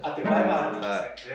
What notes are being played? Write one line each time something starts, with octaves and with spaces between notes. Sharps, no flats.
F#3 G#3 A3 D#4